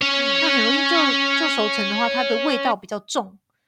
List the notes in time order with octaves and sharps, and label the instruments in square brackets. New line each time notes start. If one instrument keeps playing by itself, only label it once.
[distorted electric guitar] C#4 C#5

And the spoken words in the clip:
嗯，那很容易就就熟成的话，它的味道比较重，